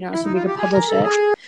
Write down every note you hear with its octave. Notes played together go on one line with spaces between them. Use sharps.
E4
D#4
F4
G4
G#4
A#4
A4
G#4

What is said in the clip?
know, so we could publish it.